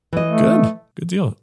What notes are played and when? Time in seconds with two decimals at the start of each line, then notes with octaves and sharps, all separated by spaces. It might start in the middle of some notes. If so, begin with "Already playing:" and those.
0.13 E3 D#5
0.27 A3